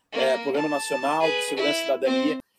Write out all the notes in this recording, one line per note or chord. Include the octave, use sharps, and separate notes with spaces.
A#3
A5
G#4 B4
E4
C4 C5